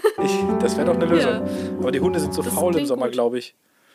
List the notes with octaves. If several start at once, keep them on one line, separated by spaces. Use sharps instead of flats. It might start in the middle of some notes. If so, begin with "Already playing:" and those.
F#3 G3 G4
F#2
A3 A4
F#3
B3 B4
F#2
B4
F#3 C4 C5
G2
D4 D5
F#3
F#3
F#2
F#2
G3